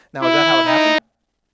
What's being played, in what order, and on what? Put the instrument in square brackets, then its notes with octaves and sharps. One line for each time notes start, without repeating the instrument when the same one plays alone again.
[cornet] E4
D#4